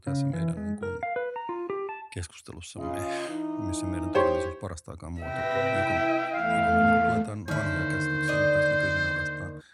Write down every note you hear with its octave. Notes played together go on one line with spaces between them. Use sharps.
C#3
E3
G#3
A#4
F5
B4
A#5
F4
G4
A5
C#3 F4 D#5
E3 D#4
G4 C5 C#5
C3 B4 E5 G5 A#6
E4
E2 A3 F5
D#2 D3 C#4 E4 C5 F6
D4 D#5